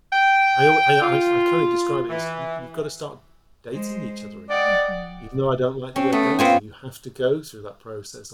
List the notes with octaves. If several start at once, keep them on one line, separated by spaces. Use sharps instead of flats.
G5
F4
E3
G#3 C5
D5 D#5 F#5 G5
C4 C#4
A3 B3
B3 C4 F4 G#5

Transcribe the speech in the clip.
I I, I, kind of describe it as you, have got to start dating each other again. Mm-hmm. Even though I don't like the word dating, you have to go through that process